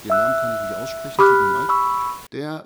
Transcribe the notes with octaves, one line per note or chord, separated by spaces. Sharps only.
E5 E6 F#6
G4 B5 D6 F6 F#6
B5 C#6 E6